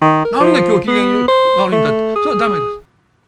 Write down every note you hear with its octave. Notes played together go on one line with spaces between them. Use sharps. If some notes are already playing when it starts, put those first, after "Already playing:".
D#3
A#4
F3
B3
C5
A3
G#4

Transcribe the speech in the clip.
なんで今日機嫌悪いんだってそれはダメです。